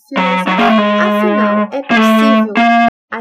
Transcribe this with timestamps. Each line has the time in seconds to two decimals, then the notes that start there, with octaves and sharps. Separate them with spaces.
0.17 F#3
0.47 F#3
0.58 A#3
0.68 A3
0.78 G#3
1.91 A#3
1.96 A3
2.57 A#3